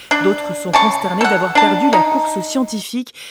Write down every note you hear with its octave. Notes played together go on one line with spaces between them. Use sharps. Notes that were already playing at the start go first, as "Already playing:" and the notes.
D4
C#3 A5 C#6
A4 F#5
D4 A5
D#4